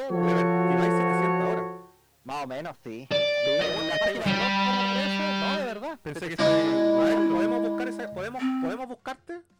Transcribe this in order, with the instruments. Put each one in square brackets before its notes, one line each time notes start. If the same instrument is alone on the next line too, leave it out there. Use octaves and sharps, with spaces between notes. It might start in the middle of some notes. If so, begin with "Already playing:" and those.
[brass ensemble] F3 F#4 A4 C#5
[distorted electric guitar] D5
D#5
G3
[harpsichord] G#3 D4 [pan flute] E4
[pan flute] C4